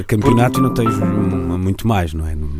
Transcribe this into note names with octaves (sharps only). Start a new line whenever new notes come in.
C3 B5
C3
F3 D6
C3
C3 E6
F3
C3
C3